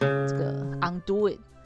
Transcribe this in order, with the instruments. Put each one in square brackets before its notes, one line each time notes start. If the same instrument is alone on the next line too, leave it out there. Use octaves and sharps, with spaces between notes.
[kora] C#3